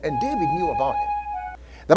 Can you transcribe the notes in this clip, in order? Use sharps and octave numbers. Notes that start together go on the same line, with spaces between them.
G#5
G#5
F#5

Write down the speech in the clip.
and David knew about it. The